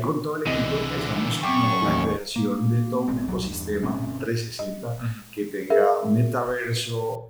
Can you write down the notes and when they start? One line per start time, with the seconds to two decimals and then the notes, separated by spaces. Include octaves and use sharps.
0.46 C2 D3 E3 D#5 D#7
1.43 F#2 G5 C#6 D6
1.82 A1 D#2
2.36 A#3
3.08 G#1 A#2 G#3 C4
3.26 D#1 B1 F#3 G3
3.50 E2 G2
3.82 G1 B2 C4 C#4
4.59 D#5
5.70 G#4 A#4 E5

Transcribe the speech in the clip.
con todo el equipo empezamos como la creación de todo un ecosistema, un 360, que tenga metaverso,